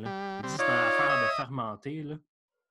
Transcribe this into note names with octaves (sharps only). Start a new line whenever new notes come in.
G3
G3 C4
D#4 F4 C#5 D5
D#5 E5 D#6